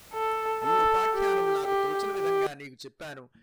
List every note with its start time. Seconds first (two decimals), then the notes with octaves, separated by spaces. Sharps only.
0.13 A4
0.64 A4
1.15 G4
1.65 G4
2.17 G4